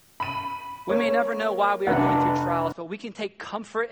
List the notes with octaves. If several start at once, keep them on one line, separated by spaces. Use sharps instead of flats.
B5 D#7
A#3 C#5
F1 D4 B4 F#5